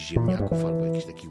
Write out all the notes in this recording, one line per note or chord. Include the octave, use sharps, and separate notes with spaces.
A#2
F#3
G2
E3